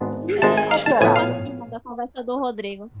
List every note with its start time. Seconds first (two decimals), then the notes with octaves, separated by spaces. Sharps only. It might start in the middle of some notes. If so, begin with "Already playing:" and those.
Already playing: G#1 G#2 G#3 B3 D4
0.42 G#1 G#2 G#3 A5
0.57 G#5
0.71 F5
0.86 A5
1.01 A2 F3 B3 G#5
1.16 F5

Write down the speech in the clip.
É, um pouco acima da conversa do Rodrigo.